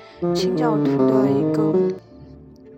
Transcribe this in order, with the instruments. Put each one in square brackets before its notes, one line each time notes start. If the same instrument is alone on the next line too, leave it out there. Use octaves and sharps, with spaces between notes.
[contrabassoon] F3
F#3
D#3
D3
C#3
C3
C3
C#3
D#3
D#3
F#3